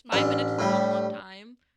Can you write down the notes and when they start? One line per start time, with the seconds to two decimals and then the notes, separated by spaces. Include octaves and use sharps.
0.12 A1 D4
0.59 A2 G3